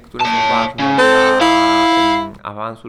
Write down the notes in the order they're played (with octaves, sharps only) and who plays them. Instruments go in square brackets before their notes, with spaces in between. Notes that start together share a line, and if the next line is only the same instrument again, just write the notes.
[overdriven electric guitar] C#5 A5
C#3
[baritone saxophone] C4 [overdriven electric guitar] A4
[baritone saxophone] E4 [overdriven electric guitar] F5